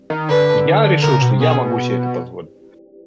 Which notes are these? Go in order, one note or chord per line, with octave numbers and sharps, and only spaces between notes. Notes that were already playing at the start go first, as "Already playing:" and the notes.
D#3
D3 B4
D3 A#4
C#3
B2
C3
B2 G#4